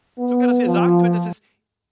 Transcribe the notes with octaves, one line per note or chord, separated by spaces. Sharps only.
B3
F3